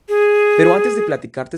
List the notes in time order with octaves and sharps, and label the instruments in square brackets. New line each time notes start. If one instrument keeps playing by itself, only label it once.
[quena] G#4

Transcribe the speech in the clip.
Pero antes de platicarte